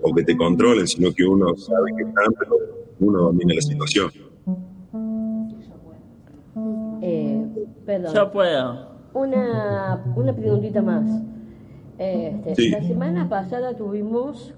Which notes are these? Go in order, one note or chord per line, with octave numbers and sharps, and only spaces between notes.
B3
B3
A3
G#3
F3
F#3
F3
D3
F#3
A3
A3
G#3
B2
A2
B2
B2
B2
A2
A2
B2
A3
A3
G#3
F#3
F3
D3
F3